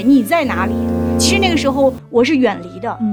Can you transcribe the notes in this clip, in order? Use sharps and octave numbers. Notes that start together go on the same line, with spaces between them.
F2 A#3